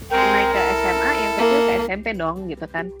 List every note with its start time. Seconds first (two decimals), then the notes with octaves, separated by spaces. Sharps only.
0.11 G#3 C4 A#4 G5
0.54 E4 A4
1.38 A#3